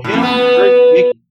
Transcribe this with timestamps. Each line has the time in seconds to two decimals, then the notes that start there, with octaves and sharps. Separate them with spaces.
0.04 A2
0.14 F2
0.23 B3